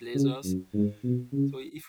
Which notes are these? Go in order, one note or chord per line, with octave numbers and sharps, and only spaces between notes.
C#3
F#2
G#2
B2
C#3